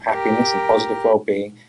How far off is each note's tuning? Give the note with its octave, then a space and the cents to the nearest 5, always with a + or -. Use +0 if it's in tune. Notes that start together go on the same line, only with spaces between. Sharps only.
G4 +0 A#4 +0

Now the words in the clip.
happiness and positive well-being,